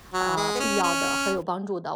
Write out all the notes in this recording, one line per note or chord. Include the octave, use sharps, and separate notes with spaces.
F#3
G#3
B3
C#4
C#4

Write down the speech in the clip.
呃必要的，很有帮助的。